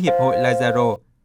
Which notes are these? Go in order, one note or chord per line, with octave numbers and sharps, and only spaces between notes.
C5 F5